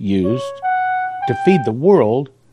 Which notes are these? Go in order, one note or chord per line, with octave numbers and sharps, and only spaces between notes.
C#5
F#5
G5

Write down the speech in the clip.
used to feed the world